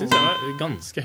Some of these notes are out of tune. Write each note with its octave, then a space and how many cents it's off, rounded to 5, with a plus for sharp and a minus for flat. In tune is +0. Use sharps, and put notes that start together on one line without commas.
C5 -25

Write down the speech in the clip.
syns jeg var ganske